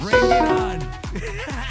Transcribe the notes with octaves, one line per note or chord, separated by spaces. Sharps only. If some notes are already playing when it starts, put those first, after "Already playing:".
B4
F#4
F5
D#4
F#4